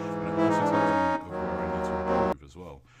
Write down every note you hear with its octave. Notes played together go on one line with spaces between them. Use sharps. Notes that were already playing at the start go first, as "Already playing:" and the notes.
Already playing: G#2 E3
E4
D#4
D4
C#4 D#4
D#2 D#3 F#3
C4